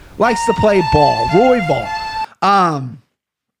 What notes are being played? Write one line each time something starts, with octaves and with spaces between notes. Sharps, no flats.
A#5
A5
F5
A5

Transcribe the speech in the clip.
likes to play ball. Roy Vol. Um,